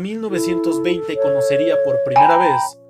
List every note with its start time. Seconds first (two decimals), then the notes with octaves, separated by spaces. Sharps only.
0.29 E4 A4
1.16 C#5
2.16 G5 G#5 A#5 B5